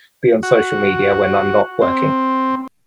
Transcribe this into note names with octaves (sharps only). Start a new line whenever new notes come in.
F#4
C4